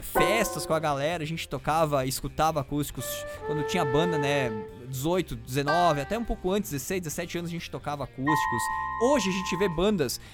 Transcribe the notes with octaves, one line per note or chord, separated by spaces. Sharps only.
E4 F4 C5 C#5 F#5 C6
D5
A4
G4
A5 B5 C6 A#6